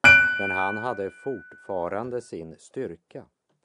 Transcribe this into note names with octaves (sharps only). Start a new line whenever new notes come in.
F#6 D7